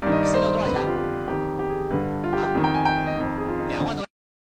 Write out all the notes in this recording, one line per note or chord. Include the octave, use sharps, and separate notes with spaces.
G2 D#3 D5
D#5
D5
C5
F2 D3 B4
G4
F4
G4
F2 D#3 G4
G4
G#4
G2 D3 B4
F4
G4
G4
F2 D#3
G5
G#5
G5
D#5
F2 D#3
G#4
F4
D#4
D4
D3 C4